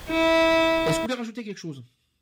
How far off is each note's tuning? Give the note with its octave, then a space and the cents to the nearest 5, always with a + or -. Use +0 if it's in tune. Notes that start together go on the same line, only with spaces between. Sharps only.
E4 -15